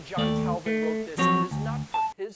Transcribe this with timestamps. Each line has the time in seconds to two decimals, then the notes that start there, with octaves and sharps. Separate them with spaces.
0.17 D#2 A3 D5
0.66 A3
1.18 F3 F#3 C4 F#4 C#5
1.51 D2
1.94 A5